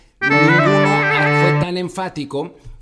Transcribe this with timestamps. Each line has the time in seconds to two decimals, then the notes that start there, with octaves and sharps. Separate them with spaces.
0.22 G4
0.30 D3 A4
0.49 B4
0.59 E5
0.67 D5
0.85 A4
1.03 G4
1.11 A4
1.18 G4
1.26 A4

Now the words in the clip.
ninguno fue tan enfático